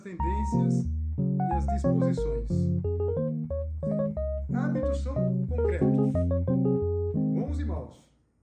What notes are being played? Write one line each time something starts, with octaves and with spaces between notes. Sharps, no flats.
C#2 A#5
C3 F3 A#3
D#2
C#3 F#3
F#5
C#2 G#5
F5
C3 F3 C4 C#5
C5
G#1 A#4
F#2 C#3 F3
F2 G#4
G#4
A#4
D#3 A#3 C5
D#2 C#5
D#3 G#3 C#5 D#5
C#5
C#2 D#5
C#3 F#3 A#3
C5
C#2 C#5
C3 F#3 D#5
D#2
A#4
G#4
C#3 G#3 C4 F#4
G#4
F2 D#5
C#5
C3 F#3 C4 C5
G#4
F2
D#3 G#3 C4
D#2